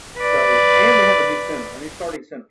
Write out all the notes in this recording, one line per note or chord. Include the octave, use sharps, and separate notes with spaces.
B4 D5